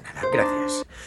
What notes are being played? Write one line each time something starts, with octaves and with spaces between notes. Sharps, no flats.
C5
D#4
D4